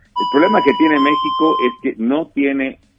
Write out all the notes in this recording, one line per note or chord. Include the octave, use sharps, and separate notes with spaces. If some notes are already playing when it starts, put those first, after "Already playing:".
B5
C6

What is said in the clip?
El problema que tiene México es que no tiene